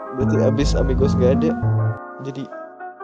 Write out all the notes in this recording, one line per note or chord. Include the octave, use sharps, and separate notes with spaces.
A2
G#1 E2
F2 A2
A#3
A2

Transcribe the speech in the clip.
Berarti abis Amigos gak ada. Jadi...